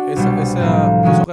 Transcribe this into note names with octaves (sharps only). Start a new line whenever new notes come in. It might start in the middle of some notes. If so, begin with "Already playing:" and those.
Already playing: D4 F#4
C2 B2 G3
A2 F3 A#3
C3 D#3 G#3 C#4 F#4